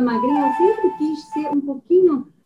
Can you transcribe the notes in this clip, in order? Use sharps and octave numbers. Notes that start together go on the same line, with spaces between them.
B5
A5
G5
A5
A5
A5
A5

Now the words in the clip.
magrinha, eu sempre quis ser um pouquinho,